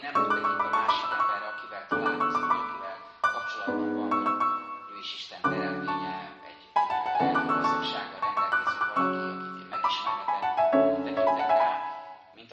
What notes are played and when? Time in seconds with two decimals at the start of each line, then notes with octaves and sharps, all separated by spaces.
0.15 A2 G#3 D4 C#6 E6
0.30 D6 F#6
0.44 C#6 E6
0.59 B5 D6
0.73 A5 C#6
0.88 B5 D6
1.03 E6
1.11 F#6
1.19 C#6 E6
1.91 E2 D3 A3 D6 F#6
2.06 D6 F#6
2.20 C#6 E6
2.35 D6
2.43 C#6
2.50 B5 D6
3.24 D6 F#6
3.67 G#2 G#3 B3 D4
4.11 C#6 E6
4.26 C#6 E6
4.40 C#6 E6
5.44 D2 D3 F#3 C#4 D6 F#6
5.88 A5 C#6
6.76 G#5 B5
6.90 F#5 A5
7.06 F#5 A5
7.15 G#5
7.20 D2 C#3 E3 B3 D4 F#5 A5
7.35 D6 F#6
7.49 C#6 E6
7.64 A5 C#6
8.22 A5 C#6
8.37 C#6 E6
8.52 D6 F#6
8.67 D6 F#6
8.81 D6 F#6
8.96 C#3 F#3 C#4 C#6 E6
9.73 E6
9.84 B5 D6
10.06 A5 C#6
10.28 G#5 B5
10.42 F#5 A5
10.57 E5 G#5
10.72 F#2 D3 A3 C#5 E5
11.17 C#5 E5
11.27 G#5 B5
11.39 F#5 A5
11.49 E5 G#5
11.60 G#5 B5